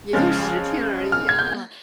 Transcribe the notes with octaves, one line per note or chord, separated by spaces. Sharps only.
C#3 F3 G#3 C#4
F6
G#6
G6